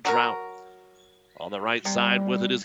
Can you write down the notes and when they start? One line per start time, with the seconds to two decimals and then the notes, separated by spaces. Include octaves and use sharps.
0.05 F#3 F#4 A#4
1.85 C3 G3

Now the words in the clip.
drought. On the right side with it is